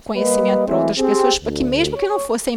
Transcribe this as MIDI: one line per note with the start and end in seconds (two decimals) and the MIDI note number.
0.16 0.65 55
0.16 0.65 58
0.16 0.65 71
0.16 0.65 75
0.67 0.89 52
0.67 0.89 54
0.67 0.89 56
0.67 0.89 57
0.67 0.89 60
0.67 0.89 64
0.97 1.33 60
0.97 1.33 67
0.97 1.33 68
1.42 1.90 38
1.96 2.25 73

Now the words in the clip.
conhecimento para outras pessoas, para que, mesmo que não fossem